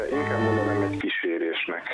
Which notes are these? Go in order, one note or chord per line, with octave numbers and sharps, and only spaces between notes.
G#2 G#3 F#4 A4
D4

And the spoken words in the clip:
inkább mondanám egy kísérésnek,